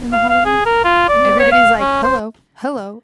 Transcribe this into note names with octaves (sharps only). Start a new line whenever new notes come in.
F5
F5
G#4
A#4
F4
D5
C#5
F5
C#4
C5